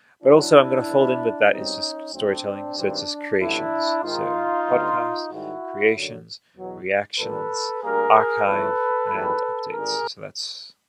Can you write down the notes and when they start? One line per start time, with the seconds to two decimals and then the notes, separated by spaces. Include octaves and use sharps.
0.22 F#2 D#3 F#3 D4 E4
0.86 E2 C#3 E3 A3 C4
1.50 C2 B2 G3 C4 C#4 D#4
2.12 D2 D3 F#3 A3 C4 D4
2.76 G#1 G2 D#3 G3 C4
3.39 A1 G2 D3 F#3 A3 D4 E4
4.02 G#2 D#3 G#3 D#4 F4
4.67 D2 D3 G3 B3
5.29 G#2 D#3 G3 E4 F#4
5.93 F#2 D3 F#3
6.57 E2 B2 F#3
7.19 A#1 A#2 G3 A4 B4
7.82 D2 D3 G3 A#3 G#4 A#4
8.46 E2 C#3 F3 A3 A4 B4
9.09 G#1 G#2 E3 G3 A#3
9.73 G#1 G2 D3 G#4 A#4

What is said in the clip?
but also I'm going to fold in with that is just storytelling. So it's just creations. So podcast, creations, reactions, archive, and updates. So that's